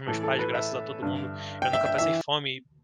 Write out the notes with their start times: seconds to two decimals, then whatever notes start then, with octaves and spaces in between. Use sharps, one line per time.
0.07 A2 E3 A4
0.23 A4
0.39 B4
0.55 E5
1.02 G2 D3
1.62 G5
1.73 E5
1.86 E5
1.98 E3 E5